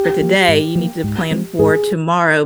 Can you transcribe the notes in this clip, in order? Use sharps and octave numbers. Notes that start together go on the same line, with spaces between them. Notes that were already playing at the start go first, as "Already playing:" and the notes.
Already playing: G4
F3 A#3
G#2
F3 A#3
G#2
F3 G#3 C4
G#2 G#4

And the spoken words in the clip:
for today, you need to plan for tomorrow,